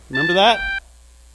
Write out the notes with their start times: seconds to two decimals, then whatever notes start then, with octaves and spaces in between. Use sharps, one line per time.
0.14 A5
0.45 G5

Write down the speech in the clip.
Remember that?